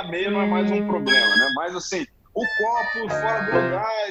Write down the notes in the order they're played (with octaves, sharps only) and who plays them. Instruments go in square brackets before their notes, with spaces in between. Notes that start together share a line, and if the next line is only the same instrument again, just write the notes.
[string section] G#3
G#6
[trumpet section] A5
D5 D#5
[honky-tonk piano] D2 D#5 [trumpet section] D#4 A#4 G#5
[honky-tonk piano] C3 F4 C5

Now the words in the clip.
a meia não é mais um problema, né? Mas assim, o copo fora do lugar